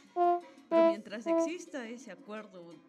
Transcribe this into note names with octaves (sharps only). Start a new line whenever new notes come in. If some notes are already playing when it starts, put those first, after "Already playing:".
F4
E4
E4